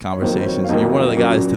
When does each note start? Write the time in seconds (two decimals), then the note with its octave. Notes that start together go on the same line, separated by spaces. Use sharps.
0.13 C#5
0.22 F2 D#3 F#3 A#3 C5
0.40 C5
0.45 C#5
0.64 F5
0.69 F2 D#3 F#3 A#3 D#5
1.17 A#2 F#3 A#3 C#4